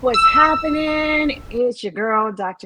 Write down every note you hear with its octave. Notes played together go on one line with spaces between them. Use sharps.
E6